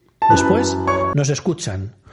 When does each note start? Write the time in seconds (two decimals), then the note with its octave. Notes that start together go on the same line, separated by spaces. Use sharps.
0.22 A5
0.30 F#2 E3 B4 B5
0.87 C#5 C#6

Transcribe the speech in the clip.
Después, nos escuchan,